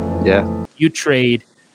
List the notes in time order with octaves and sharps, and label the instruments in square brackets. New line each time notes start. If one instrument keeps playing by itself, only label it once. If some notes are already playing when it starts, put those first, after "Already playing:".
Already playing: [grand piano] F2 C#3 E3 A3 A5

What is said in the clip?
Yeah. You trade,